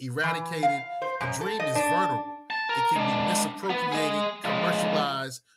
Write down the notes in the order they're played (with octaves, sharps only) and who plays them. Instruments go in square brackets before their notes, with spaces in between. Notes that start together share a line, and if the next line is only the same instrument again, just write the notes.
[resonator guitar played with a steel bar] E3
F5
C5
F#2
A4
D#5
D4
[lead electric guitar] A5
A#4
G#3 D4
B3
G#4 D#5
F3 G#3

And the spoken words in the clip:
eradicated. A dream is vulnerable. It can be misappropriated, commercialized,